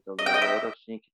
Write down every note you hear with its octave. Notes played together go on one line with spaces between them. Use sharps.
D#5
G5
D#5
E5